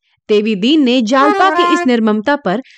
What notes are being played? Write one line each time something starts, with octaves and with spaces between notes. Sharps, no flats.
G#4
G4
D#4
F4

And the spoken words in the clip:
देवी दीन ने जालपा के इस निर्ममता पर